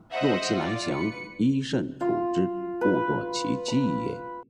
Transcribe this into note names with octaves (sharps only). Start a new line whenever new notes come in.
C5 D#5 E5 F#5
F4 D5
B4 C#7
F4
B4
B5